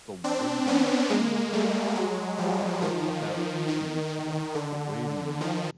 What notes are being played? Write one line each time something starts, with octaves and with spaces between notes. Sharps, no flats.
C4 D4
B3 C#4
G#3 A#3
G3 A3
F#3 G#3
F3 G3
D#3 F3
D#3
D3
D#3 F3